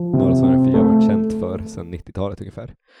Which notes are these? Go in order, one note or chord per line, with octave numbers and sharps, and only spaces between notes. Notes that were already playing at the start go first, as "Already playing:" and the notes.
Already playing: F3
C3
C4
A3